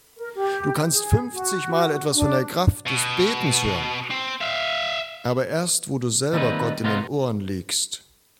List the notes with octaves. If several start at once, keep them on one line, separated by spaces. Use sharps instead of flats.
A#4
G4
G#4
F#4
D4
B2
C4
E5 F5
D#3 G3 A#3 C4 D#4 B4
C3 B3 C4 D#4 F4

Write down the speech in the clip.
Du kannst 50 Mal etwas von der Kraft des Betens hören, aber erst wo du selber Gott in den Ohren legst,